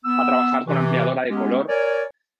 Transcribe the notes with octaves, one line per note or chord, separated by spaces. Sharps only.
B3 E6
C3 E3
G#3 B3 C#4 G4
A#4 C#5 D5 G#5